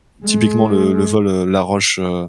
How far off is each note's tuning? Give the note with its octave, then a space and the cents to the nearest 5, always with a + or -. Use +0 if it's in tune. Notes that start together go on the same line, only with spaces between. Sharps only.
G#3 +35